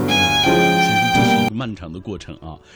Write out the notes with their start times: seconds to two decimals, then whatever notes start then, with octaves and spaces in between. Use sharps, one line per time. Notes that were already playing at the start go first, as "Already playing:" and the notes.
Already playing: G2 D3 F#3 B3
0.09 G#5
0.43 C#3 F3 G#3 G5
1.15 B2 G3 A#3